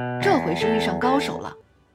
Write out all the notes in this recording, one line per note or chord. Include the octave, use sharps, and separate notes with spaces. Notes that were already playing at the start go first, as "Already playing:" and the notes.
Already playing: B2
E2
E2 A4
E2 A4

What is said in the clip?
这回是遇上高手了。